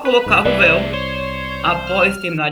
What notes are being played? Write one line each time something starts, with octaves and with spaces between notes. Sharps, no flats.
B4
C#2 G#2
C2 G#4 D5 E5
C5 C#5
F6